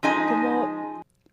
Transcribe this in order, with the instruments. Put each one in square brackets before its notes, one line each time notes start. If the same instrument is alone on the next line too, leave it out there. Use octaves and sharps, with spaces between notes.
[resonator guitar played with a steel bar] F3 G#3 D#4 G#4 D#5 G#5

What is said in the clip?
como,